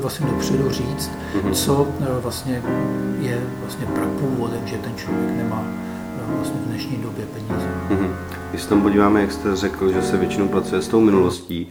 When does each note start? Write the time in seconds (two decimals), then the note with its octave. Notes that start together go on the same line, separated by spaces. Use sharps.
0.21 E1 D#2 D3 G3 C4
1.43 F1 F2 C3 D#3
2.64 B2 G3 C4 D#4 G4
3.85 G#1 F#2 D#3 G3 C4
5.06 F#2 D#3 F#3 A#3
6.28 C#3 F3 A3 C4 D#4
7.50 F2 C#3 F#3 A3 C#4
8.70 D#2 D#3 G#3 C#4
9.92 D3 G3 A#3 D4 F#4
11.13 B2 G#3 C4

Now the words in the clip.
vlastně dopředu říct, mm-hmm. co e, vlastně je vlastně prapůvodem, že ten člověk nemá e, vlastně v dnešní době peníze. Mm-hmm. Když se tam podíváme, jak jste řekl, že se většinou pracuje s tou minulostí,